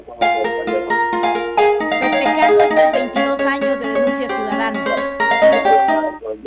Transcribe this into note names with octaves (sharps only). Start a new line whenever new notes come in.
F4 F5 G#5
A#4
F4
A#4
F4
F5 G#5
A#4
G#4 F5 G#5
D#4
F5
D#4 G5
C#5 F5
D#4 F5 G#5
F5 G#5
G#4
F5 G#5
D#4
D#5 G5
F4 C#5 F5
C#4 C#5 F5
C#4 C#5
C#4 C#5
C#4
C#5
C#4
G4 C5
C#4
C#4
C5
C#4 C#5
A#4
F5
C#4 D#5
C#5 F5
G4
D#4